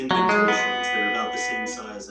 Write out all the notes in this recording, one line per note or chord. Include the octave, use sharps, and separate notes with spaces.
F#3
G#3
B3